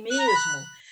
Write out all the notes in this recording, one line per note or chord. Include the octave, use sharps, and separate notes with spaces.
F#6
A#5
B5
F#6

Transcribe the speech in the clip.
mesmo.